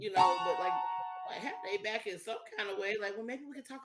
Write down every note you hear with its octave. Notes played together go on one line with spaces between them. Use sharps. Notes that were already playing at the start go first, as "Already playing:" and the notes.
F#5 A5 A#5 C#6